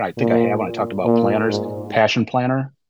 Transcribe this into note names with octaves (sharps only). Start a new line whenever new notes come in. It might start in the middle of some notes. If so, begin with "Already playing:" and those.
A#2
A#2
G#2